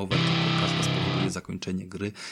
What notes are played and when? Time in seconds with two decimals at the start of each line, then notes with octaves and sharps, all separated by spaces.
0.12 C3 E3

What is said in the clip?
over, tylko każda spowoduje zakończenie gry,